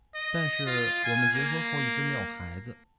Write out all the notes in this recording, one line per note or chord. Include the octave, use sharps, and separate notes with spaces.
D#5
F4
G#5
A#3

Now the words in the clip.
但是我们结婚后一直没有孩子，